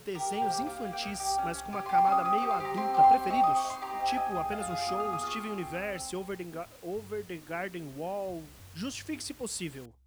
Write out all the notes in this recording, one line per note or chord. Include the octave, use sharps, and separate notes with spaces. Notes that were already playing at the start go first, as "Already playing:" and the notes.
G4 A#4
G4
C5
A#3
G4 F5
A#3
G5
D#4
G4
C#4
C#4
G4 G#5
C6
G4
C6
C#4
D#6
C4 D#6
G4 C#6
C6
G4 A#5
C4 C6
G4
C6
C4
D#4 C#6
C4 D#6
C#6
D#4
C6
G4 A#5
C4
G#5
D#4
G#4
F4
F5
G#4
A#3 D#6
F6
G#4
D#6
F4 C#6
G#4 C6
C4
C4